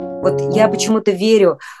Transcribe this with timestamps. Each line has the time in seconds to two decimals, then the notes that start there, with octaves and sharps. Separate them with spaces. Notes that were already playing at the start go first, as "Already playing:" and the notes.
Already playing: F#3 C#4 F4
0.23 C#3
0.53 F#3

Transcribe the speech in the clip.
Вот я почему-то верю,